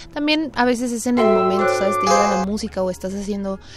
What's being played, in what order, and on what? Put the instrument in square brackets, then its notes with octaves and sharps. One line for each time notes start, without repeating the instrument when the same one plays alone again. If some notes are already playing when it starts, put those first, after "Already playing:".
[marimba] F#4 A4 [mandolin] E5 G5 C6 [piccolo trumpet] E6
[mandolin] D4 F#6 [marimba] C5 C#5 [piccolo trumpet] D6
[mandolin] F#4 B4 [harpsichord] G#4 C5 [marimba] F5